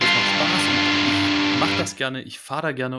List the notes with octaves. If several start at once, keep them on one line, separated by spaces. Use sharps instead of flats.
G2 F4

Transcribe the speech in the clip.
das macht Spaß und ich mache das gerne, ich fahre da gerne